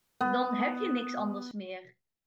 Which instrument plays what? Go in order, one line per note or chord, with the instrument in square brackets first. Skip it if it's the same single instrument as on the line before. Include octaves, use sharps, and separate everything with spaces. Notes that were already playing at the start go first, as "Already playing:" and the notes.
[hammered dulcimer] B3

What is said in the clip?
dan heb je niks anders meer.